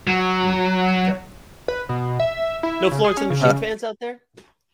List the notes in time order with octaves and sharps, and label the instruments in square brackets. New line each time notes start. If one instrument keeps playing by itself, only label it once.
[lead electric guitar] F#3
[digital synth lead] B4
B2
E5
E4
C#3
G#4
C#4
C#3